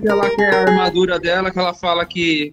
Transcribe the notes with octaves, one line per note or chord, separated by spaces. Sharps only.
A#4
A#4
G#4
A#4
G#4